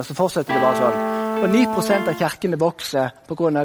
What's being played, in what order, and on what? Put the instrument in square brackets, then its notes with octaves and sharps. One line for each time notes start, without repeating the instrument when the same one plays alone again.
[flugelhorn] A3 [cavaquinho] E4 G4 D5
[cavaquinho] A4
F4